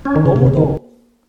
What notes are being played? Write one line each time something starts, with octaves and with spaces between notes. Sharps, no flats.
C#4
D#3
C#3
C3
C#3
D#3